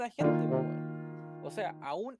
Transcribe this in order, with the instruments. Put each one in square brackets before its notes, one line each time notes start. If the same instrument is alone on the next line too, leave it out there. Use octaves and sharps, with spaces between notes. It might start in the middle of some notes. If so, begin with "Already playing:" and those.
[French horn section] D3 [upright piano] D#3 A#3 F4
[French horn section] C3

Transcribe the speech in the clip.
la gente, pues, weón. O sea, aún,